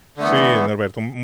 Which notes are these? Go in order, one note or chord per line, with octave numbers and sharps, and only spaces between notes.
D3 E3 A3 B3